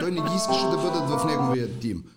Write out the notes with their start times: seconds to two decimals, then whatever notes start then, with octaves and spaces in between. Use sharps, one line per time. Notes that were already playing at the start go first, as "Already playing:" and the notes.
0.17 A3
0.48 C3
0.88 B4
1.12 A#3
1.39 B3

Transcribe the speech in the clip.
Той не ги искаше да бъдат в неговия тим.